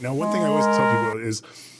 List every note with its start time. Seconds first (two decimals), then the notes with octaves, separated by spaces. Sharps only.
0.20 G#3
0.52 A#4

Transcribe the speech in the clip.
Now, one thing I always tell people is